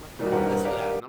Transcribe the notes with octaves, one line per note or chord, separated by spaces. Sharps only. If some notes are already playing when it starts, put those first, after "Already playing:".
A#2 D#3 G3 A#3 D#4 F#4
D#1 G2 A#4 B4 F#5
G4 A#4 D5 F5